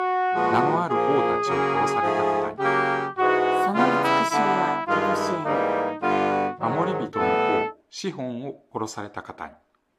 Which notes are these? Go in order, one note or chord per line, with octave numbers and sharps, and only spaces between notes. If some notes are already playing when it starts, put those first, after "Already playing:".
Already playing: F#4
A#2 F3 G#3 B3
A#2 F3 A#3 G#4
C#3 F#3 A#3
G#2 F3 A3
C#3 F#3 A#3 G4
G#2 E3 G#3 F#4
C#3 E3 G3 B3 F4
E4
D3 G3 B3 E4
G2 D#3 G#3 F4
E4
G#2 E3 G3 A#3 D#4
G2 D3 G3 B3 F4
F#4
G#2 D#3 F#3
A2 E3 G3 B3 A4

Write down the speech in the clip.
名のある王たちを殺された方に、その慈しみはとこしえに。アモリ人の王、シホンを殺された方に、